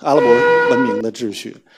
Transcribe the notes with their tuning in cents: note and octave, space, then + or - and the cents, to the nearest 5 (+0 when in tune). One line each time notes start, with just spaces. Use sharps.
B4 -40